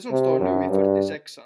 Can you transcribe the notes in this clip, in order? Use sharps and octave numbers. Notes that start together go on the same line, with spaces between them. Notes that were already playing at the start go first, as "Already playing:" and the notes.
C3
F#2
G2